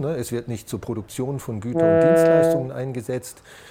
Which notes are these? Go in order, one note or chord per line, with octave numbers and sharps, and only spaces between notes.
E3